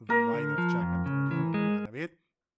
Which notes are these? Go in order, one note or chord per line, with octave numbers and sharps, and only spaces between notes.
A#3 A#4
D3
F3
F2
C#3
E3
G#3